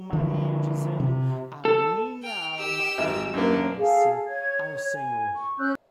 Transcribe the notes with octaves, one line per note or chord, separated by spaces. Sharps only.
D3 F3
C3
A4
G5 F6
G4 E6
G#1
F#2 A#3 C#4 D4
G#4 A4 F5
C#5 G#6
G#5
C#6
C#4 E6 F#6 G6